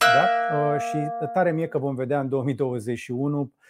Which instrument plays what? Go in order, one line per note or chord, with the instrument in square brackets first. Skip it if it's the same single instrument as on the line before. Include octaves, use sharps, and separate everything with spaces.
[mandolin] A#3 E5 E6 F#6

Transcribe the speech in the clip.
Da? Uh, și tare mie că vom vedea în 2021